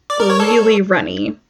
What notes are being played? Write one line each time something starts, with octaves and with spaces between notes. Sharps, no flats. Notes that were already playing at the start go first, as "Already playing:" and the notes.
D5
A#4
C#5
A4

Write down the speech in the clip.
really runny.